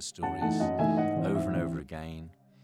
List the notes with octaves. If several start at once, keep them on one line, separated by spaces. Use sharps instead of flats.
F#2 F#5 A5
E3 A3 D#4 F#5 A5
F#2 D#5 F#5
E3 A3 D#4 E5 G#5
G#2 D#5 F#5
E3 C4
G#2 E5
E3 C4